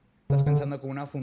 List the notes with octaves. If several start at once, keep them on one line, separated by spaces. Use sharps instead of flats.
C#3
D3